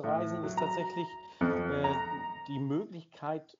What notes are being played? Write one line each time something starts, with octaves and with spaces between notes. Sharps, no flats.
A2
F#3
A#5
F2
A#5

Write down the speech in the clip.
reisen ist tatsächlich äh, die Möglichkeit,